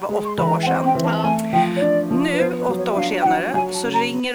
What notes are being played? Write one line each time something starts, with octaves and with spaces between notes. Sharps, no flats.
G#3
C#6
C6
E3 B5
A#5
G5
C4 F#5
G5
E3
A5
A5
A3 G#5
F3 G5
C#5
D4 D5
F3
B4
B3 C5
B4
F#3
C#5
E5
D4 F5
G5
F#3 F#5
F#3 G#5
A5
C#3
A#5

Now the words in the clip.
var åtta år sedan. Ja. Nu, åtta år senare, så ringer